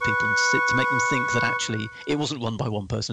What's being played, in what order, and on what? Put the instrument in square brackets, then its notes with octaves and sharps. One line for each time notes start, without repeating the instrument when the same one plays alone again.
[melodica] B4 C#6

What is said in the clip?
people and to, to make them think that actually it wasn't run by one person